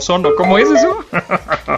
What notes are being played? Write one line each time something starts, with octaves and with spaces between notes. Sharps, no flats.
A4
F#5
G#4
E5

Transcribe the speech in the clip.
son. ¿O cómo es eso?